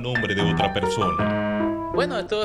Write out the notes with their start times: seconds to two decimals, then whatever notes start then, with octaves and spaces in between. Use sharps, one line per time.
0.15 A6
0.39 E2
0.60 G5
0.83 A#4
1.01 D6
1.19 G#2
1.60 E4
1.94 F3